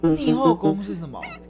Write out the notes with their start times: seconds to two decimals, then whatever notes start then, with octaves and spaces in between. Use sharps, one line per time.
0.03 E3
0.08 D#3
0.27 D#3
0.45 E3
0.64 D#3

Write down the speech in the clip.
逆后宫是什么？